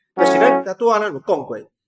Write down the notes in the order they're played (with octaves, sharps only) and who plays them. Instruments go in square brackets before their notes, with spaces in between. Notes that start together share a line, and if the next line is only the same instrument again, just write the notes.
[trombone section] A2 F#3 C#4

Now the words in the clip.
就是咱拄啊咱有讲过，迄